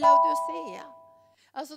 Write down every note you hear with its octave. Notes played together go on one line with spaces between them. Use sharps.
E5 G5 B5